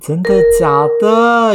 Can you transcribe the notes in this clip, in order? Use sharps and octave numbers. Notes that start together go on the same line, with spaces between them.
A#4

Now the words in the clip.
真的假的？